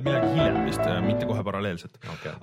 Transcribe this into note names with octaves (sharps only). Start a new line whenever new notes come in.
E3 C#5
E5
E3 F#5
A1 E5
A2 F#5
A2
E5
A2
B2 D5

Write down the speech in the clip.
millalgi hiljem vist, mitte kohe paralleelselt Okei.